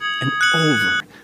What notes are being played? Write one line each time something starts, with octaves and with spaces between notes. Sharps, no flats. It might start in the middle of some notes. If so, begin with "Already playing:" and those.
Already playing: D#6 G#6 C#7 F#7
F#6 C#7 F#7